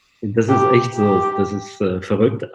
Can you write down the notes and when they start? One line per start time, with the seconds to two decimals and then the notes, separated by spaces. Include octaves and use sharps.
0.49 G4
0.97 G4